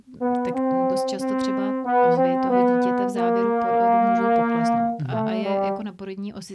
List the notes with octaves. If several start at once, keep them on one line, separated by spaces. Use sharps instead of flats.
B3
C4
C4
B3
C4
B3
A#3
A3
G3